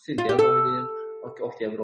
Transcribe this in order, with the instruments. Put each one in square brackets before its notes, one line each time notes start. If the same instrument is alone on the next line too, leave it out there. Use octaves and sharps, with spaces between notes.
[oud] F4
G4
A4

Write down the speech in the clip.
sentyabr oyida ham yoki oktyabr